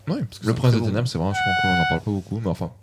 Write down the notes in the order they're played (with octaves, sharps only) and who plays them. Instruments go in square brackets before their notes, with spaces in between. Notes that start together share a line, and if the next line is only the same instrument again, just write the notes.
[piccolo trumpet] F#5